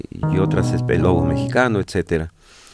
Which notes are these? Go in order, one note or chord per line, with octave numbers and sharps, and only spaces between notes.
G#1 G2 D#3 G3 B3 D#4
B2
G#2 G3 C#4